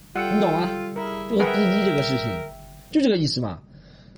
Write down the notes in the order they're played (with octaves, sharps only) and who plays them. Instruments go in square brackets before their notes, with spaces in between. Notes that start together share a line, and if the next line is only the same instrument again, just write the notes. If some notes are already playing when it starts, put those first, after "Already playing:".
[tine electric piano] G3 E6 C#7 [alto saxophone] F4 [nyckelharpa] A4 G5 [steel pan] F#5
[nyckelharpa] E4 G#4 [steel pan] A#4
[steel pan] G#4 B4 F#5 [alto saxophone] A#4 [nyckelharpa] E5 G5